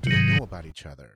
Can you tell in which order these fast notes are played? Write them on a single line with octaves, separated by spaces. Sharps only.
C3 F#3 D#3 G#2